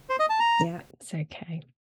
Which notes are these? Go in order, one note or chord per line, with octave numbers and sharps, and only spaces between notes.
C5
D#5
A5
A#5